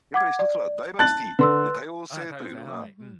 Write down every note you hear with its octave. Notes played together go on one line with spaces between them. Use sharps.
F#5 D6 G#6
D5
A5 F#6 A6 F#7
D3 B4 C6 E6